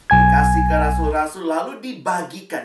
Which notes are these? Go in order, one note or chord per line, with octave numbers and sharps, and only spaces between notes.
B1 G#5 G#6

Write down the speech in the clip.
dikasih ke rasul-rasul lalu dibagikan.